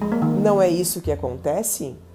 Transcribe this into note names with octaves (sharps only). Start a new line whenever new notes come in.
G#3
A#3
D#3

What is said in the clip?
Não é isso que acontece?